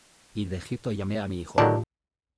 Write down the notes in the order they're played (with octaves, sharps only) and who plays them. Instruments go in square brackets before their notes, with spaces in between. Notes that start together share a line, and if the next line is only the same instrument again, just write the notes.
[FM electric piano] A2 F4 G4 [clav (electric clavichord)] D3 D#3 F#3 [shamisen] D4